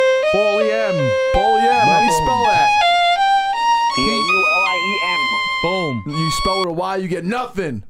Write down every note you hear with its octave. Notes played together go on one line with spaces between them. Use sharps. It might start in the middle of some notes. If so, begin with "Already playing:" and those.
Already playing: C5
D#5
C#5
C5
G5
G#5
A#5
G#5
F5
G5
A#5
C#6
D#6
C6
C#6